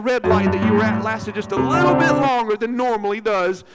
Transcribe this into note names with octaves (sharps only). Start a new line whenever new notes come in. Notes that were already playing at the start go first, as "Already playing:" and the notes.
F#2
G2
G2
A2
A2
C3
D3
D4
C4
D4
D4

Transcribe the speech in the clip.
red light that you were at lasted just a little bit longer than normally does